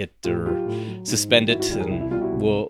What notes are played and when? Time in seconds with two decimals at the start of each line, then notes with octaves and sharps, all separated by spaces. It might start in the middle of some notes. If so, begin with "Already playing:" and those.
0.24 A2 F4 G4
0.45 F#3 F4 G4
0.66 A2
0.88 F#3
1.08 G#2
1.29 D#3 G3
1.49 G#2 E4 F#4
1.59 E4 F#4
1.70 D#3 G3 F4
1.80 G#4 A#4
1.90 C2 E4
2.01 E4
2.11 B2 G3 F4
2.21 E4 F#4
2.32 C2